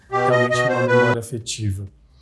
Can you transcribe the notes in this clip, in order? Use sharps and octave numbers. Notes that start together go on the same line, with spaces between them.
B2 G4
D#5
B2 D#5
C5
B2 B4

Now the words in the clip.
realmente uma memória afetiva.